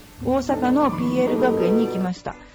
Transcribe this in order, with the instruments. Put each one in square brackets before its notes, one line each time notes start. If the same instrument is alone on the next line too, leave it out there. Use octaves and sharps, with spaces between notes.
[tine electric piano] D#2 A2 B3
[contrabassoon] G#1 [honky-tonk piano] D4 A4 [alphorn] D#4
[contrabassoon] F#1 [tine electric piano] D#3 F3 [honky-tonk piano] B5 C#6 D6
[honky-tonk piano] D#4 G4 A#4 [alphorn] A4 [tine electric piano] A#5
[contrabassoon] B2 [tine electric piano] F4 B4 D#5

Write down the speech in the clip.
大阪の PL 学園に行きました。